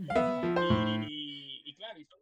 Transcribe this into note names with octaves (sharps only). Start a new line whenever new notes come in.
F5
B3 E5
F3
C5
A2